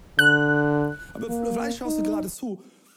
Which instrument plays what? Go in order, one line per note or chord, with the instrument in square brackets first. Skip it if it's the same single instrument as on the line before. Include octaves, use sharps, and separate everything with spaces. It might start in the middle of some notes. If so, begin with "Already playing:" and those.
[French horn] D3 [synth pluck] F#6
[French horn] A#3
D#4